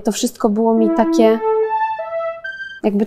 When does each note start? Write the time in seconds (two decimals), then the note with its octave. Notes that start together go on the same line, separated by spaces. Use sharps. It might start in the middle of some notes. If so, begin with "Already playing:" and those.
0.77 E4
1.24 A4
1.63 A5
1.99 E5
2.44 G6